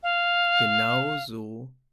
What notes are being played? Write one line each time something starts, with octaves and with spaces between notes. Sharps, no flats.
F5